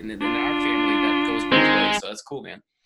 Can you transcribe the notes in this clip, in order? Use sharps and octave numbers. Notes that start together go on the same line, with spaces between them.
D4 F4
D#3 G#3 C4